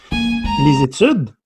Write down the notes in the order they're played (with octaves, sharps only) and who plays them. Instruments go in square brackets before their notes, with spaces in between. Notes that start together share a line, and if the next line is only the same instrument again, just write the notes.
[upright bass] A#3 [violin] G#5
[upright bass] G#3 [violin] A#5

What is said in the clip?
Et les études